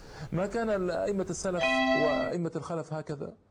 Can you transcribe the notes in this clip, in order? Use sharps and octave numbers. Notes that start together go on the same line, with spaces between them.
C4 E5 G5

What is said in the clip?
ما كان أئمة السلف وأئمة الخلف هكذا.